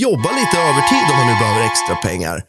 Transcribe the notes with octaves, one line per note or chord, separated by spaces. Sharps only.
F4 G#5 A5 B5 C#6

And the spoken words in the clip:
jobba lite övertid om han nu behöver extra pengar.